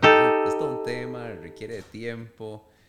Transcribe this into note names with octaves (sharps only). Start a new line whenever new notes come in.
D#4 G4 A4